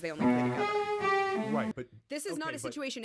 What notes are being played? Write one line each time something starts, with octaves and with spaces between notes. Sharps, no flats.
B2
G#4
G4
A3